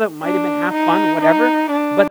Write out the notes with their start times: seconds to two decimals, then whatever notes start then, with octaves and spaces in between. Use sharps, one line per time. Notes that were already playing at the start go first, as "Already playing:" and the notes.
0.23 D4
0.72 D#4
1.21 D#4
1.71 D4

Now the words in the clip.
them might have been half fun, whatever. But